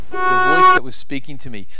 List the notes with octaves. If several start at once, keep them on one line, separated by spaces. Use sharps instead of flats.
F#4